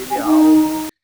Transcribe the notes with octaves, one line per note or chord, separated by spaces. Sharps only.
G#5
D4
D#4